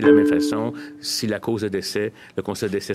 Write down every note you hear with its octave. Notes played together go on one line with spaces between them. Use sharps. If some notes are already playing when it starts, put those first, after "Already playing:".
D4 A4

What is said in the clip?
de la même façon. Si la cause de décès, le constat de décès